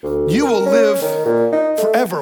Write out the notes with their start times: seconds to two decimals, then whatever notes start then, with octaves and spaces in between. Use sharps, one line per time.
0.03 D2
0.42 A#4
0.66 C#4
1.02 D#3
1.25 A#2
1.52 D#4
1.78 A3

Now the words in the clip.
you will live forever.